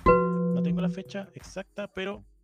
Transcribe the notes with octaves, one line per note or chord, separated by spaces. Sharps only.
F3 F#4 B4